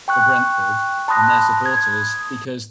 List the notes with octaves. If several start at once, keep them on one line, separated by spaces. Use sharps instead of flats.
G5 C#6 F#6
A5 B5 C6 D#6 F#6 A#6
D#6 G#6